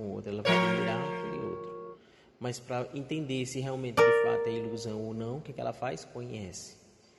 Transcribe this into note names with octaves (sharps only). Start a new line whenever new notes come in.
F3 A#4 C#5
A#4 D5